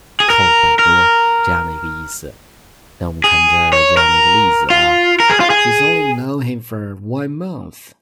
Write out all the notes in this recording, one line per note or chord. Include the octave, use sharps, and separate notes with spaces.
G#4
A#4
A#4
G#4
C#5
A#4
F4
A#4
G#4
F4
G#4